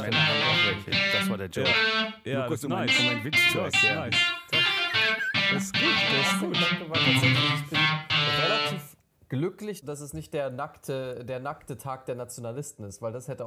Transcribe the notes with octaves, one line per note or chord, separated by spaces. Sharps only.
D#3
D3
D#3
F3
G3
A#3
A3
C4
D4
F4
G4
F4
F4
G4
F4
A3
G3
G3
A3
G3
A3
G3
F3
D3
C3
C3
D3
D#3
D#3
D3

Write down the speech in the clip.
stimmt. Männer haben das auch stimmt. welche. Das war der Joke. Ja, Nur kurz, das ist um, nice. einen, um einen Witz zu Das ist erklären. Nice. Doch. Das ist gut, Mein der ist erster gut. Gedanke war tatsächlich, ich bin relativ glücklich, dass es nicht der nackte, der nackte Tag der Nationalisten ist, weil das hätte